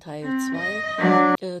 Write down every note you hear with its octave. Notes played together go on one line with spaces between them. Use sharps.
C4
D#5
F#3 D4